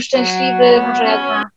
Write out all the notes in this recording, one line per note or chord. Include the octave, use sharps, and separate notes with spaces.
F#3
B3
C#4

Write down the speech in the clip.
szczęśliwy, może jakbym